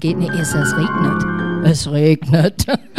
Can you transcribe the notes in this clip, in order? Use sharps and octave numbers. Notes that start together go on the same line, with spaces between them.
C#2 B2 F#3
G6
G6
C#2 B2 F#3 F6
F#6
C#6
C6
G#2 F3 G#3 C#6
D6
G6
G#2 F3 G#3 G6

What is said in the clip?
geht nicht, es regnet. Es regnet.